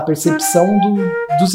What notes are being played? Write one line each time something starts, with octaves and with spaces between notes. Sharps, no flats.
D#4
G5
A#4
F5